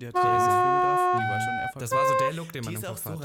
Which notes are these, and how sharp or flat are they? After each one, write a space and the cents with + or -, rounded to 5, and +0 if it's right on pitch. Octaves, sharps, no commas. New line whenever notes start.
F#4 -35
F#5 +45
C5 +15